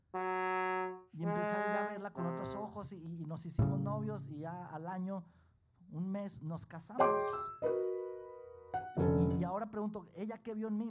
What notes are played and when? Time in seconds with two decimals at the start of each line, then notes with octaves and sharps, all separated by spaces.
0.15 F#3
1.24 G#3
2.16 C3
3.59 A2 C#3
6.98 G#4 C#5 D#5 G5 C6 D6
7.33 E6
7.62 F#4 A#4 B4 D#5
8.74 F#5
8.97 F1 D3 C#4 A4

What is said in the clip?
y empezar ya a verla con otros ojos y, nos hicimos novios y ya al año, un mes, nos casamos. Y, ahora pregunto, ¿ella qué vio en mí?